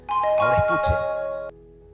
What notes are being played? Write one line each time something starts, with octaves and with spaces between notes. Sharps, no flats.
G#5 C6
D#5
G#5 C#6 F6
D#5
G#5 C#6 F6
C#5